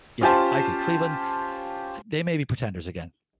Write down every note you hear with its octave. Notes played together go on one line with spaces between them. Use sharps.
C#4 F4 G4 C5 A5